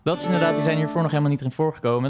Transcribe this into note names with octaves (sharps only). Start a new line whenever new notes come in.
D4
A4
D4
A3